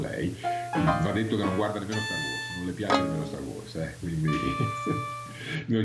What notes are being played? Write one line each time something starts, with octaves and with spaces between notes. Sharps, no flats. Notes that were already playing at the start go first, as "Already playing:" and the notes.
F4 F5
G2 E3 G#5
D5 D#5 F5 G5 C6
F#2 C#4 C#6
A5
G#3 C#4 G#4
D5